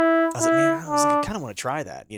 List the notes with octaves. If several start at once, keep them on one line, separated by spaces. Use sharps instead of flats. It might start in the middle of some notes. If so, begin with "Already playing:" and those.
Already playing: E4
E4
D4